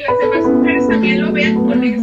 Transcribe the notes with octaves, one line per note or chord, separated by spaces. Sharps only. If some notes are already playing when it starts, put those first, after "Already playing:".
B4
A4
E4
B3
C#4
B3
B3
A3
F#3
F#3
F#3
A3
B3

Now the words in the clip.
las demás mujeres también lo vean con Ujú.